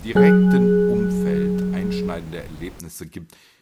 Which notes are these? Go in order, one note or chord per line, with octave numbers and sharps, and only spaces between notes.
F#3 G#4 F#6